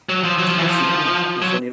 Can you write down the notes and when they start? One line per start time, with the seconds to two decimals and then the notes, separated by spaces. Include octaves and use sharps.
0.09 F#3
0.24 F3
0.38 F#3
0.48 F3
0.58 E3
0.68 F3
1.42 F#3